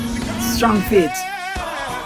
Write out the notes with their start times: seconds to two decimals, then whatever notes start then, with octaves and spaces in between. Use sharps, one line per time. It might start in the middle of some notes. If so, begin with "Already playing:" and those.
Already playing: G#1 G#2 A#3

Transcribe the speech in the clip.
strong faith.